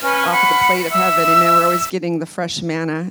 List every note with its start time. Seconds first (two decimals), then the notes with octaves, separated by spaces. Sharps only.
0.02 C#4 B4 F6
0.31 F#5 B5
0.91 E5 E6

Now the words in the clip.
off of the plate of heaven. Amen. We're always getting the fresh manna.